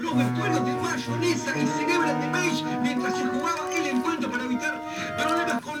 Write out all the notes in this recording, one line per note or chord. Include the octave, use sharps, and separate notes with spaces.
B2 B3
F#4
A#4
A#2 D#4
D#4
D3
A#4
D#3 B3
D#4
B3
F#4
D5
F#4
D#4
D#4
F5
D#5
A#3